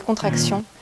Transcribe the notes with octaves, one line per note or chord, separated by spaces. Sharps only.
A#2 D#3 A#3 C#4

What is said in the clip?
contractions